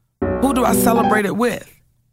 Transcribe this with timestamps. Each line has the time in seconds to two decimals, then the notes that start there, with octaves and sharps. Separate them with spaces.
0.22 B1
0.67 B2 G3 B3
0.96 G#5
1.04 G5